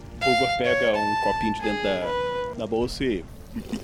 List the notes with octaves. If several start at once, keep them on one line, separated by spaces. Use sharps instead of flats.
F5
C#5
A5
G#4
B4